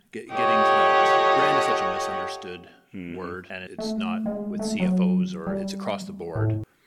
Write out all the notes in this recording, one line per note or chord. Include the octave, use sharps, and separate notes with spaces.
F4 G4 A4 C#5 D#5 F#5
A3
G#3
A3
F#3
G3
A2